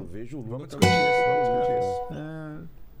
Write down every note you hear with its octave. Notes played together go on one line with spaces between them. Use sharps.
B4 F#5